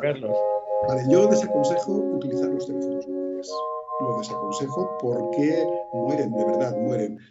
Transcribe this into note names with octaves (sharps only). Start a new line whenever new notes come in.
G#4 C5 D#5 G#5
G#4 C5 D#5 G#5
G#4 C5 D#5 G#5
G#4 C5 D#5 G#5
C#4 F#4 C#5
C#4 F#4 C#5
C#4 F#4 C#5
C#4 F#4 C#5
A#4 D#5 F#5 C6
A#4 D#5 F#5 C6
A#4 D#5 F#5 C6
A#4 D#5 F#5 C6
F4 C5 D#5 G#5
F4 C5 D#5 G#5
F4 C5 D#5 G#5
F4 C5 D#5 G#5
D#4 G#4 C5 F5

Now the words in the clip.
Carlos. Vale, yo desaconsejo utilizar los teléfonos móviles. Lo desaconsejo porque mueren, de verdad, mueren.